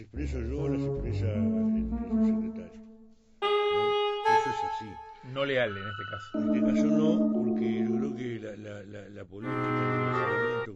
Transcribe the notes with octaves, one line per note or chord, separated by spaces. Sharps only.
C#2
C#3
G1
G2
A3
A#1
A#3
A3
G#4
A4 G#5
E6 F#6
A3 D4 D#4 D#5
A3 F4 F#4
G#2 B2 B3 C4 D4 D#4
F2 F#4 G4 F5 A5 D#6
A#4